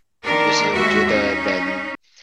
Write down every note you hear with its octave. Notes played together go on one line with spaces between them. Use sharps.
D#3 A#3 D4 A#4
D#2 G#3 F#4 E5
C#4 D#4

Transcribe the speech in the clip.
对，就是我觉得人。